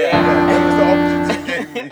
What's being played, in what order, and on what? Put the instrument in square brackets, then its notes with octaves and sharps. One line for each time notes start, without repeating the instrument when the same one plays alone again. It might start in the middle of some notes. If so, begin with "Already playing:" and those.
[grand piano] G#1 F2 F3 [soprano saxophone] D4